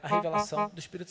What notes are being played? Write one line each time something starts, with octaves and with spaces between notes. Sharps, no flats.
G#3
G#3
G#3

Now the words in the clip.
a revelação do Espírito